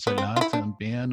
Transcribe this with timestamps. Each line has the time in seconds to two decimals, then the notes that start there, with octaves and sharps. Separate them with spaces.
0.07 B3
0.18 C4
0.36 F4
0.41 E4
0.53 D4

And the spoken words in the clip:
Salate und Beeren